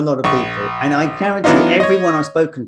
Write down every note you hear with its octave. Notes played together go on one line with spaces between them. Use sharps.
A#1 C#6
E3 F#3 B3 D4 D#4 F4
C#5 D#5